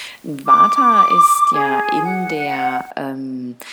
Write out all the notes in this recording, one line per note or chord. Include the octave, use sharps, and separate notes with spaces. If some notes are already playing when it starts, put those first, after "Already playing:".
D6
G#4
F#5